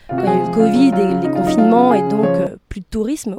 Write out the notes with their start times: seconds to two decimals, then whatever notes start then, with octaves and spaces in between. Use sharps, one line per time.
0.09 C3 F4
0.18 F#4
0.27 F3 G#4
0.43 G#3
0.59 C#3 F4
0.75 F#3
0.92 F#3 F4
1.08 C#3
1.24 C#3 D#4
1.35 F4
1.41 F#3
1.47 D#4
1.58 F#3 F4
1.75 C#3
1.90 C#3 G#4
2.07 C#3
2.23 F3 C#5